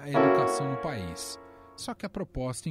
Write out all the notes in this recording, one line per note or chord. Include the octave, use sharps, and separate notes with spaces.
A#3 C#4 E4 F#4 A4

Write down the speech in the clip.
a educação no país. Só que a proposta